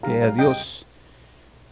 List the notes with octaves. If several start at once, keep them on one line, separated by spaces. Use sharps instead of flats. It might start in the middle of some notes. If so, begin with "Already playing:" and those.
G3 D#4 G4 F5 A#5
F5 A#5
D#5 G5